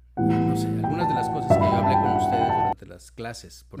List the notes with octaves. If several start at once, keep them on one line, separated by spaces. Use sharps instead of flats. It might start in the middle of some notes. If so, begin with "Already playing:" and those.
A2 E3 G3 B3 F#5
G5
A5
F#5
G2 F#3 C#4 E4 E5
B5
G5
A5
G5
F#5
F#5
F#5
G5
A5